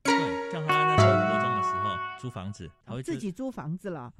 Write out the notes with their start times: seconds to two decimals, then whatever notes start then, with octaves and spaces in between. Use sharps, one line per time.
0.05 C#4 A#4 A#5 B5 C#7
0.69 F#4
0.98 G#2 F#3 E5 F5